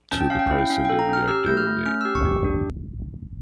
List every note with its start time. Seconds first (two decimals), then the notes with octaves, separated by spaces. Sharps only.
0.12 C#4 A5
0.21 G5
0.30 C#4 F5
0.39 G5
0.51 E4
0.59 G5
0.70 C#4 F5
0.85 G5
0.89 A4
0.99 A#5
1.09 C#4 F6
1.28 G4 E6
1.46 A3 G6
1.57 F6
1.67 A3
1.86 C#4 F6
2.01 E6
2.05 G4
2.15 C#6
2.25 G4
2.44 D4